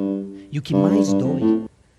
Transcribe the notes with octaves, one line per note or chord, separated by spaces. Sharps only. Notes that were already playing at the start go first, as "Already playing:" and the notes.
Already playing: G2
G2
G2
G2
F2
A2